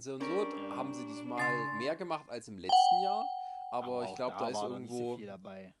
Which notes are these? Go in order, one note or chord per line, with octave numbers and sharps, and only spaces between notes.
G3 C#4 D4 A#4
C#3 C6 A6 C7
F#5 G5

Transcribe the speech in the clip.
sie und so. Ja. Haben sie diesmal mehr gemacht als im letzten Jahr. Aber, ich auch glaube, da, ist nicht so irgendwo. dabei.